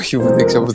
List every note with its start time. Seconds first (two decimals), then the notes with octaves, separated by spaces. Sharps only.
0.19 C3 F3 G#3 C4 C5
0.40 A#4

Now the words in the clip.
έχει βουτήξει από